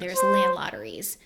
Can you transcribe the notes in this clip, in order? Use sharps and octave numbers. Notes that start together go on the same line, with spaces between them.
C5